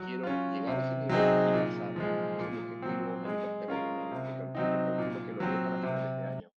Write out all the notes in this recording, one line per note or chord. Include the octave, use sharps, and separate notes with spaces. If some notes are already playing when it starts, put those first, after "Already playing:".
Already playing: F#3
C#4 F4
C3
F#3 C4 D#4 G#4
A#2
F3 G#3
A#2
F#3 C4
G#3
C#4 F4 A#4
C3
F#3 C4 D#4
A#2
F#3 C4
C3